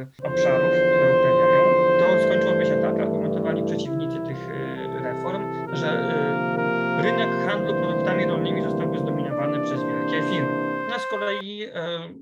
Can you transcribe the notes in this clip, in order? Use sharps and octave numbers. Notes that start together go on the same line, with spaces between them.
E2 D3 F3 C5
G2 E3 A3
E4
C2 C3 E3 E4
F4
A4
C3 F3 A#3 A#4
A#4
C5
D2 C3 E3 G3 A#3 C5
C5
C3 E3 A#3 D4 D5
C5